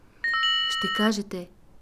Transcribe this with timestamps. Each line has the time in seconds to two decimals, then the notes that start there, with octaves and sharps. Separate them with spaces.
0.24 A#6
0.34 E6
0.43 F#7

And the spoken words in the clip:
Ще кажете,